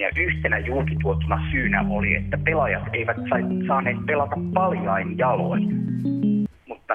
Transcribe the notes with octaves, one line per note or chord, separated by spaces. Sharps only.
D#2
D#3
D#3
D#2
D#3
D#2
D#2
D#3
G#1
G3
G3
F#2
G#1
D3
G3
F#2
A2
A2
B3
F#3
F#3
F#3
A2
A2
F#2
F3
G#3
F3
F#2
F3
C#3
F3
G#3
B2
B2
C#4
G#3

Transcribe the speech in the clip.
ja yhtenä julkituotuna syynä oli, että pelaajat eivät saaneet pelata paljain jaloin. mutta